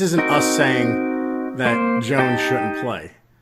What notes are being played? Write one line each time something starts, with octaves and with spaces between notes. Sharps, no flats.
C4 D#4 F#4 A#4
A#3 C5
D#4 G4 G5 A5